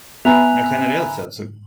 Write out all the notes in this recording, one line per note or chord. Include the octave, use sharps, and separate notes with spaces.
B3 E5 G#5 A#5 B5 F#6 F7